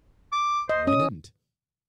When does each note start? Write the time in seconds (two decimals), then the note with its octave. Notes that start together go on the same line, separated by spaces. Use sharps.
0.33 D6
0.69 C5 D#5
0.87 C#4 D#6